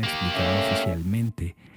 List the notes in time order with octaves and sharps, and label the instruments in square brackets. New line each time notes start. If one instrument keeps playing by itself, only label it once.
[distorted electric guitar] A#3 G4
[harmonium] A3 C#4 E5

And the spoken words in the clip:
explicado oficialmente,